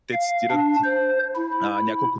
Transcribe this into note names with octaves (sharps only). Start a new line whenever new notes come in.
F5
D4
C5
E4